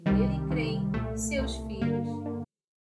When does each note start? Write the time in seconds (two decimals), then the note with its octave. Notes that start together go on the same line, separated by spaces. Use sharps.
0.06 C2 C3 D#3 G3
0.51 C2 C3 D#3
0.94 C2 A#2 A3
1.38 C2 A#2
1.81 G2 D3 A#3
2.26 D3